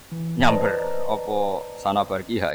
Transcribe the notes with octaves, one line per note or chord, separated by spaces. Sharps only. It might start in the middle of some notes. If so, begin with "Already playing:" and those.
E3
B4 C5 D5 D#5 A5 A#5